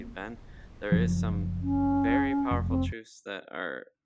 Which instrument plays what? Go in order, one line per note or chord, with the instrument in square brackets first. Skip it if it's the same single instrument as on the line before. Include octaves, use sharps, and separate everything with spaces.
[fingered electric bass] F#1 F3
[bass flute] C#4
[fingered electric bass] F1
[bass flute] C4